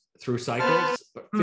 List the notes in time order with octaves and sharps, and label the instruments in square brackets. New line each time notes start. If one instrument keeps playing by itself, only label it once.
[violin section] B3 [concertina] C5 A5 F6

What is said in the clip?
through cycles, but hmm.